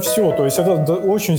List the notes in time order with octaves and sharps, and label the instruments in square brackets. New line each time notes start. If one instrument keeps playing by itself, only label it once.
[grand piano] B4 D#5
C#5 E5
D#5 F#5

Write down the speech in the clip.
все. То есть это очень